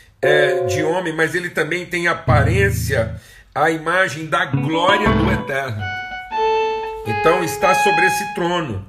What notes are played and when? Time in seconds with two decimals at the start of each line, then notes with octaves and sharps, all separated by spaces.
0.23 F#4 C5 C#5 F5
2.27 E2 A2 C3
4.53 C#3 B3
4.73 D4
4.88 D#4 F4 F#4 B5
5.06 C2 G#2 A3 B4 C#6
5.80 F#5
6.32 A4 A5
7.06 G#4
7.62 G#5